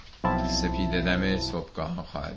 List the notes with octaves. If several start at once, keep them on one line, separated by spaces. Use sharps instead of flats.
B1 F3 C4 E4 A5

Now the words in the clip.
سپید دم صبحگاه خواهد